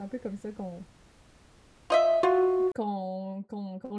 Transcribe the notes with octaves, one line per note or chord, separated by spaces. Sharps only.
F4 D#5 E5
F4 F#4